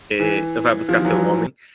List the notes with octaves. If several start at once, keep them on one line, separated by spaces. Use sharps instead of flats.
E3
F3
F3
E3 F#3